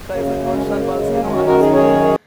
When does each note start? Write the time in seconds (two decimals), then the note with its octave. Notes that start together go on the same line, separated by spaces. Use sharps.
0.12 F#2 C#3 A#3
0.25 A#3
0.39 A#3
0.52 G#3 C#4
0.66 G#3 C#4
0.79 A#3
0.93 G#3
1.07 A#3
1.19 F#2 D#3 G#3 C#4
1.33 C#4 F#4
1.46 F#4 A#4
1.60 D#4 G#4
1.73 G#4 C#5